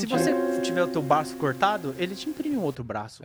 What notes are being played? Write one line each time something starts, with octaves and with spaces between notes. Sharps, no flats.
C4 C#4 F4 F#4 C5 C#5